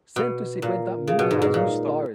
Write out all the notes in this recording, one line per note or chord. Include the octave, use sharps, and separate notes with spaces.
B2
A#2
C#3
B2
G#2
G#2
A#2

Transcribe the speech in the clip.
150 mil reais, um, Um story.